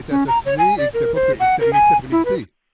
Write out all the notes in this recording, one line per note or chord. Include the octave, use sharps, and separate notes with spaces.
C#4
A#5
C#5
G#5
D5
A#4
C5
F#5
A#4
G#5
E4
B4